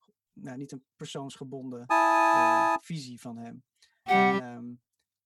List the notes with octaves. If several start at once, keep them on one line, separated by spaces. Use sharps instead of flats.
E4 G#5 A5 D#6
G3 G4 F#5